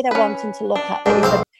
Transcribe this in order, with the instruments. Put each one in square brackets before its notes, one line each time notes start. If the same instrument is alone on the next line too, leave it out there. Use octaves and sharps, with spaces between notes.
[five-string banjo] C#4 B4
D4
[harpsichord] G#2 [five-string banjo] D4 C5
[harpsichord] B1 C5 F5 [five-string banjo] C4